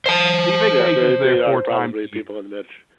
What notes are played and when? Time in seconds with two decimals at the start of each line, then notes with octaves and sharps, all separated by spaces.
0.06 C5 A5